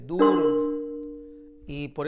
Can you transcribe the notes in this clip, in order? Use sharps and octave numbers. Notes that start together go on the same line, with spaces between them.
D4 A#4 C6